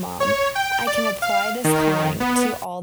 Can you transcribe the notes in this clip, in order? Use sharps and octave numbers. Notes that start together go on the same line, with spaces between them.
C#5
G5
D5
F5
D#3
B3